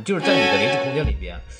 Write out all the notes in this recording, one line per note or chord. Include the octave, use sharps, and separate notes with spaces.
C#4 F#4 A4 F#5 G#5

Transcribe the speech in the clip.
就是在你的灵智空间里边，